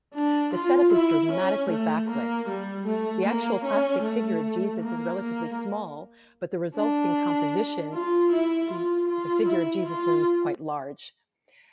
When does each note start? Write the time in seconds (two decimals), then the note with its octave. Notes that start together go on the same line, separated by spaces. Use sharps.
0.14 D4
0.54 F4
0.93 E4
1.32 C#4
1.70 A3
2.09 A#3
2.48 G3
2.87 A3
3.26 A#3
3.65 C#4
4.03 A3
4.82 A#3
5.20 A#3
6.76 D4
7.93 F4
8.32 E4
8.71 F4
9.09 F4
9.48 E4
9.86 F4